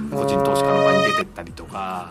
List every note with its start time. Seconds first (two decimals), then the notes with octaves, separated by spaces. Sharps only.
0.12 C#3
0.57 D#5